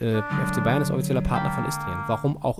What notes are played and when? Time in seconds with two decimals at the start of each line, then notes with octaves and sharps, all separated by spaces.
0.14 D4
0.31 D3 F#3 G#3
1.34 A#3 G5 A5 B5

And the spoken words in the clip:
äh, FC Bayern ist offizieller Partner von Istrien. Warum auch